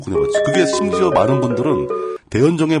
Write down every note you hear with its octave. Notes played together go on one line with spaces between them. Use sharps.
G#4
D#5
C#4
F#4
A4
C#5
F#4
B4
F#4
A4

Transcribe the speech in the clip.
꺼내봤지. 그게 심지어 많은 분들은 대연정의